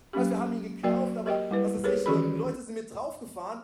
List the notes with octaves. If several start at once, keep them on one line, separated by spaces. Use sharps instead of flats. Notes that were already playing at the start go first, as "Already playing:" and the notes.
F#3 A#3 C#4 G4
F#3 A#3 F#4 A#4 D5 G5
G4 A#4 D#5 G5
G3 E4 B4
G4 G#4 A#4 B4 C#5
D#3 E3 C#4 F#4 G#4 B5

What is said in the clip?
Weißt, wir haben ihn gekauft, aber was weiß ich, ähm, Leute sind mit draufgefahren.